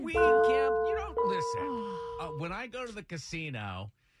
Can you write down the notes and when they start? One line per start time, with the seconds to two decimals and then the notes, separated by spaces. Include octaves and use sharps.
0.14 C2 A4 F5 C6 F#6
1.17 A#4 B5